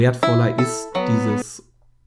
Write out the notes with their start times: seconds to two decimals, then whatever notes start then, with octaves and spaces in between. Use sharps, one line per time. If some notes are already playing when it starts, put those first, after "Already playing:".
0.23 E4
0.59 A4
0.94 F#3 B3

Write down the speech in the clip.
wertvoller ist dieses